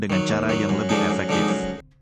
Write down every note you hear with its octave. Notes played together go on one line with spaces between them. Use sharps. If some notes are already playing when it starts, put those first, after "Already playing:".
D#3 F#3
D#2
D#3 F#3
F#2
D3 F3 G#3 D#4
F#2
D3 F3 G#3 D#4
F#2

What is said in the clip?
dengan cara yang lebih efektif.